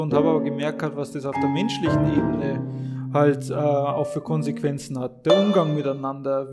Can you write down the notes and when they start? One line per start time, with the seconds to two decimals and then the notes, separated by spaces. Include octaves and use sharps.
0.11 A#3 C#4 A4 C#5
1.33 C#3 G#5 A#5 C7
1.85 D2 A2 D#4 D5 C6 G6
2.16 D3 E3 A#3 E4 G4
2.51 C3
3.90 D5
4.27 A#3
5.30 D5